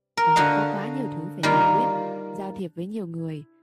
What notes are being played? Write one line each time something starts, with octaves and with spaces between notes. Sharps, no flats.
A#4
D3 F#4 D#5 F5
D#3 G3 A#3 F4